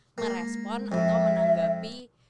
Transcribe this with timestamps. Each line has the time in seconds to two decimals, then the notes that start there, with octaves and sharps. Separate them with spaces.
0.18 G#3 A#3
0.92 F2 E5